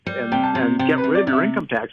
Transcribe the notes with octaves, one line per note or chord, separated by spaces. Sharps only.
G3
C3 G5
A5
C3
C3 G5
B4
C3
D5
C3
E5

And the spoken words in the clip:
and and get rid of your income tax?